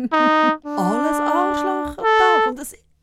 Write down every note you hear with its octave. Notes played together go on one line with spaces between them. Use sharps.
D#4
D4
A4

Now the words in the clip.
alles Arschlöcher-Tag. Und das,